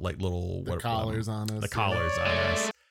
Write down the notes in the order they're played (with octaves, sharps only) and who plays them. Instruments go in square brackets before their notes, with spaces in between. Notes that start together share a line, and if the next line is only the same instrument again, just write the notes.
[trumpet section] C#5 [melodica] D5
[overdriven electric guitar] G#3 A3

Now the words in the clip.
like little the what- collars on us. the yeah. collars on us.